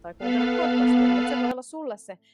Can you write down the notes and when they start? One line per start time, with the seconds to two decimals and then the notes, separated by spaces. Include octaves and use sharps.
0.18 B3 A4 B4 F5